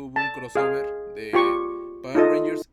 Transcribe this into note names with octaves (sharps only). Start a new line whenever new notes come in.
A5
G#4 F5
F4 G4 C#6
D#4 F4 A4 D#5